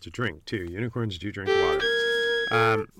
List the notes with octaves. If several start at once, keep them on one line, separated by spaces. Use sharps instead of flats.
G4 A4
A#4 G#6
A4